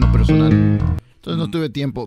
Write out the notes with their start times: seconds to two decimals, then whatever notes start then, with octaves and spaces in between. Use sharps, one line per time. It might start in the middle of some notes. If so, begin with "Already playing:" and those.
0.02 A#1
0.29 D#3
0.51 G#2
0.80 E1